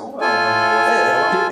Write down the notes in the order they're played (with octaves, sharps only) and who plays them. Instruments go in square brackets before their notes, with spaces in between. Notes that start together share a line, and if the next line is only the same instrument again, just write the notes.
[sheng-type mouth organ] F4 A4 G#5